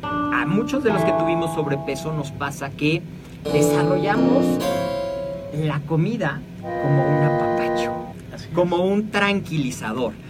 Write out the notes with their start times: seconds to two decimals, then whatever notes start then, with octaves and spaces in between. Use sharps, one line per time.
0.03 D4
0.88 E3 A3
3.45 D3 E3
4.14 A#1 F2
4.60 E4 C5 C#5 F5
6.64 A#3 F4 B4 D#5 G5